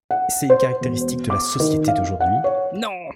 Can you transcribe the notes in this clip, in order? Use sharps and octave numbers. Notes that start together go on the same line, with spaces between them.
F#5
C5
E1
D6
D#3
F5
F#5
C#5